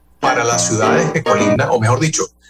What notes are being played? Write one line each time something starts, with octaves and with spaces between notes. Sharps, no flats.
D3 C#4 D5 G#5
F2
D#2 A2 D3 A#3 C#4 G4
A#4 C#5 D#5 F#5 G5
B2 B3 D4 D#4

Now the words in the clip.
para las ciudades que colindan, o mejor dicho,